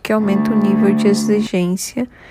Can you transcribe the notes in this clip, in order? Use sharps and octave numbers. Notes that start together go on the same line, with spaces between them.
D2